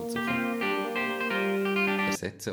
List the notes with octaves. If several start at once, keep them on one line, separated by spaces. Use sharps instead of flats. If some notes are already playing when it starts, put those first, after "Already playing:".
Already playing: A#3
G4
C4 F4
G3 D4 G4
G3
A#3
G4 C5
A#3
C5
G3 F4 A#4
G4
F4
D4 G4
D4 G4